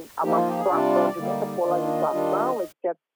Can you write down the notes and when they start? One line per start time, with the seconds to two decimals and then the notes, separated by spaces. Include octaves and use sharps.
0.23 F3 A#3 D#4 G4
0.36 F4
0.47 G4
0.59 G#4
0.71 C3 G3 D4 F4 D5
1.18 D3 G3 A#3 D#4
1.65 D#3 A#3 D4 F4 D#5
2.13 D#3 G3 D4 F4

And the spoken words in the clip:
uma situação de muita polarização, etc.